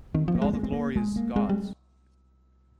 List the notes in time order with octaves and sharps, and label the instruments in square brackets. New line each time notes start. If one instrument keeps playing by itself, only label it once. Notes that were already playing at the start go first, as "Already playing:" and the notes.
[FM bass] D#3 [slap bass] C4
[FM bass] F3
[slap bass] A#3
[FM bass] G#3 [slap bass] C4
[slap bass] A#3
C4
A#3
G#3
A#3
[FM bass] G#3 [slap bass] C4
[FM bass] G3